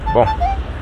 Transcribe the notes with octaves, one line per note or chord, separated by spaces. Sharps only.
A5
A5
F5
G5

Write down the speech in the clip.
Bom,